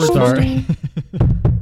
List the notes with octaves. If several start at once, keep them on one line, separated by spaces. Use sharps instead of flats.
A#4
F4
G3
B4
C4